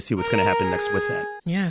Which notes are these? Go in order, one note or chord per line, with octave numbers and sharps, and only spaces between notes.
A#4
G#4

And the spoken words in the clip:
see what's going to happen next with that. Yeah.